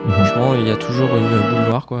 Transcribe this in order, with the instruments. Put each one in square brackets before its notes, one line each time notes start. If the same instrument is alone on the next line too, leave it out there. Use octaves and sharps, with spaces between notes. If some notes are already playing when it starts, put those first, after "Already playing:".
Already playing: [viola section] E3 G3 A#3 D4
E5
D5
E3 A#3 C#4 C#5
E5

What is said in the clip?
Franchement, il y a toujours une boule noire, quoi.